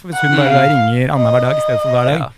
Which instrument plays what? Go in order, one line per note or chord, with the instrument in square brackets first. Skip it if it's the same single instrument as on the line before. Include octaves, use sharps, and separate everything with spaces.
[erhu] F#5
F5
D#5
D#5